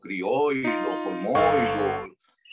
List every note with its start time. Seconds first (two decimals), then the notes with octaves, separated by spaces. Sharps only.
0.65 D#4 F4
1.35 G1 A4 F5 C#6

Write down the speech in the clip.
crió y lo formó y lo